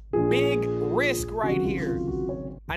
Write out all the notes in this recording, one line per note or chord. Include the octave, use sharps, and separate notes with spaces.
A#1 A#2 F3 G#4
C#2 C3 D#3 F#3 F#4
F4
F4
F#4
C#5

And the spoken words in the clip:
Big risk right here. I